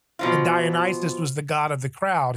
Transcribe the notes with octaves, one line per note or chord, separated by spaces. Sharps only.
B2 F3 F4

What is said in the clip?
And Dionysus was the god of the crowd.